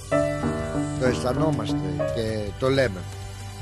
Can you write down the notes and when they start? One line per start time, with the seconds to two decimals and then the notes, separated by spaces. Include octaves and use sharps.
0.12 D3 D5 E5
0.43 D#2
0.75 D3
1.06 D#2
1.37 D3
1.69 D3
1.99 C#5 D#5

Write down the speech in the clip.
Το αισθανόμαστε και το λέμε.